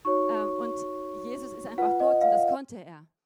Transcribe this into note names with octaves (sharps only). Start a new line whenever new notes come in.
D#4 F#4 C#5 C#6
F4 B4 F#5
D#5
F5